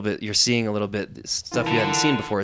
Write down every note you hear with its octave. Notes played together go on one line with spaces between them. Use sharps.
D#3 E3 F4
D3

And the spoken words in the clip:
bit you're seeing a little bit stuff you hadn't seen before.